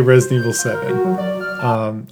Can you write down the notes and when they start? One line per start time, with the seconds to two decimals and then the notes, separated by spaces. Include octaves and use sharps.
0.20 C5
0.37 G6
0.59 F4
0.73 A#4
0.89 F#4
1.05 F#3
1.18 D5
1.41 F6
1.59 A5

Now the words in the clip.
Resident Evil Seven. Um,